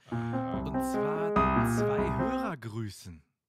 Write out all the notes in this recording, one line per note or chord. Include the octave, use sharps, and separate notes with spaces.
A#2
C4
C2
C4
G#3
G#3
C2 D#6
A#2
G#3
C2
C4